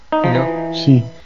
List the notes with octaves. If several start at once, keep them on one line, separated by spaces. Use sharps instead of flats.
D#4
F3
E3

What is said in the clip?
Entendeu? Sim.